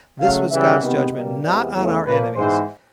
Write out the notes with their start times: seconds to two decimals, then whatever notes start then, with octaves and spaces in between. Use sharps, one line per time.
0.20 C#3 F#3 A3 F5
0.51 C#3 E3 G3 B3 E5
0.81 C3 D#3 G#3 B3
1.12 B2 G3 A#3 D#5
1.43 E2 C3 E3 G#3 B3 D5
1.74 E2 C#3 E3 A3 C#5
2.05 A#2 F3 A#3 B4
2.35 G#2 E3 G#3 B3 C5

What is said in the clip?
this was God's judgment, not on our enemies,